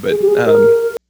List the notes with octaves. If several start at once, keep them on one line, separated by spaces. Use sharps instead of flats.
G#4
G4
G#4
A#4